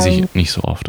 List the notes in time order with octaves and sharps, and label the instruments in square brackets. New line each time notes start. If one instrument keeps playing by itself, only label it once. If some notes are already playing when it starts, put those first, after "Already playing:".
Already playing: [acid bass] F#3